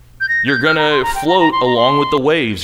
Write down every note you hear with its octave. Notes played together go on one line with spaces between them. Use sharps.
G6
A#6
G6
F6
A#5
C6
A#5
G5
A#5
A#5
C6
A#5
C6